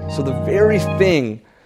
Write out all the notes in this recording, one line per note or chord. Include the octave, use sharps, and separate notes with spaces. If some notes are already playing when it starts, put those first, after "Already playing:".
Already playing: F#2 D#3 G#3
A#5
F#5
F#2 D#3 G#3 D#5
C#5
G#5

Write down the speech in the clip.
So the very thing,